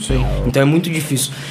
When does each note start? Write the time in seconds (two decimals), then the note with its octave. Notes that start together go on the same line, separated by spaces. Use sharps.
0.09 G1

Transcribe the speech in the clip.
Sim. Então é muito difícil.